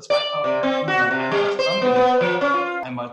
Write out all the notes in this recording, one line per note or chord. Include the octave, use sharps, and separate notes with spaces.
D5
C3
C4
F#4
C3
G3
C5
B3
B3
F3
C#4
F4